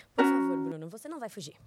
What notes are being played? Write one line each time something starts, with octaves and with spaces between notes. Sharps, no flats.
C#4 F#4 A#4